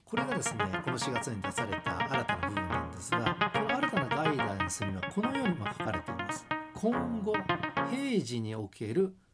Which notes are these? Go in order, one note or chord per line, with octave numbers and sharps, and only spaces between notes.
C#3 G#3 A#3 C#4 A#4
C#4 C#5
A#3 A#4
G#3 G#4
F3 F4
F3 F4
C#3 A#3 C#4 A#4
A#3 A#4
C#4 C#5
A#3 A#4
D#4 D#5
A#2 A#3 C#4 C#5
A#3 A#4
A#3 A#4
G#3 G#4
C#4
D#4
A#2 F3 G#3 C#4
F3 F4
F3 F4
G#3 G#4
C#3 A#3 C#4 A#4
C#4 C#5
D#4 D#5
C#4 C#5
A#3 A#4
G#3 G#4
G#2 G#3 A#3 C#4 A#4
D#4 D#5
D#4 D#5
C#4 C#5
G#2 F3 C#4 D#4 D#5
A#4
C#4 C#5
G#3 G#4
F3 F4
D#4
A#2 A#3 C#4
F4
D#4
D#4
F2 C#3 F3 G#3 C#4
D#4
F3 F4
D#4
C#3 F3 A#3 C#4